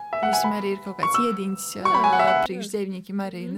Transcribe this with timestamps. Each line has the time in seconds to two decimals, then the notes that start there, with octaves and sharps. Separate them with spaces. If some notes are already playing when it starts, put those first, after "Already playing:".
Already playing: G#5
0.13 E5
0.23 F#5
0.33 G#5
0.44 B5
1.03 C#6
1.14 E6
1.85 C#6
1.94 B5
2.04 G#5
2.13 F#5
2.19 E5
2.27 F#5